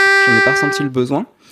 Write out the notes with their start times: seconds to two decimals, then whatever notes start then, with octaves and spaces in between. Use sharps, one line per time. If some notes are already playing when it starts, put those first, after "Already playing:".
Already playing: G4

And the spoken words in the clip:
J'en ai pas ressenti le besoin,